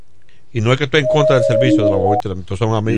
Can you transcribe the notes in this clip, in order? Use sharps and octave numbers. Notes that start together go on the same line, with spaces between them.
D#5
D#5
C#5
C#5
D#4
D#5
B4
F#5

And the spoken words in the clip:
Y no es que estoy en contra del servicio de la guaguita, son amigos.